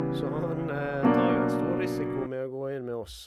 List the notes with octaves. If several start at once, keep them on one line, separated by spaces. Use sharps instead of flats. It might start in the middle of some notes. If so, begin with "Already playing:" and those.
Already playing: C#3 E3 G3 B3
B2 F#3 A#3 D4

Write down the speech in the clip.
Så han eh, tar jo en stor risiko med å gå inn med oss.